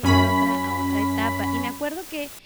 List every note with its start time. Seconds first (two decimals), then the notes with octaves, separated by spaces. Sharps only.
0.03 F#2 C#4 B5 B6